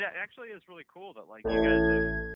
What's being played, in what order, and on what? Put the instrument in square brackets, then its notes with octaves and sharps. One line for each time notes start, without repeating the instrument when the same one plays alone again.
[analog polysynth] A1 G#6 [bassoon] A2